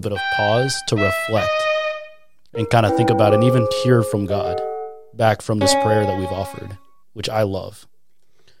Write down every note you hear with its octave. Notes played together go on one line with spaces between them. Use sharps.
G5
E5
D#5
A#4
C#4 E4 B4 G5
G#4 C5 D6
G4 D#5
A4 F#5
C#4